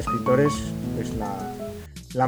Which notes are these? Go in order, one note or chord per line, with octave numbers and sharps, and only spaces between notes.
A2 D#6
A2 C#6
A2 C#6
E3
B2
A3
B2 A5
G#3 F#5
G#3 E5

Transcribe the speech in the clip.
escritores. Es la, la